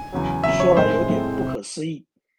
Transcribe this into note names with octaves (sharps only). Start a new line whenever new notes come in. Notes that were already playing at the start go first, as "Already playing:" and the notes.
Already playing: G#5
E2 C#3 F#3
E2 C#3 F#3 E5
C#5
A2 G#3 C4 E4 A4 C5
A2 G#3 C4 E4 A4
C3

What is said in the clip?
说来有点不可思议。